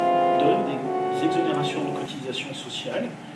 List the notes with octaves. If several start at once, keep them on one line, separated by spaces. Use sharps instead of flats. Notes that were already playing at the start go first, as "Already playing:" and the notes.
Already playing: C3 E3 G#3 C4 F4
A#2 F3 A3 C#4 F#4
F#4